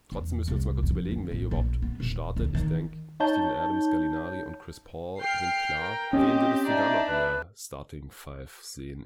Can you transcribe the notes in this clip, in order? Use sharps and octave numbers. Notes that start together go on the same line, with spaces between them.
E2
C2
F2
D3
A1
A#1
B3
D#1
D2
D#3
D#4 C#5 A5 G6
G5 F6 C7
A#4
C4 C#4 G4 D#5
D4 D#4 D5 E5
B4